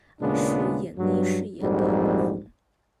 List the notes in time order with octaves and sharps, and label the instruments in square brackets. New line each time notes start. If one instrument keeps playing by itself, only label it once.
[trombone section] D#2 A#2 C#3 G#3 B3 D4
G2 F#3
A#1 F2 G#2 F#3 G3